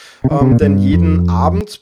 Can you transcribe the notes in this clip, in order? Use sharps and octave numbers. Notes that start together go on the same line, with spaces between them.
C3
D#3
C3
A#2
G2
F2